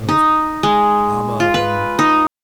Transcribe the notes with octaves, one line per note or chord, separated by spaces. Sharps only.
D#4
G#3
F4
B4
D#4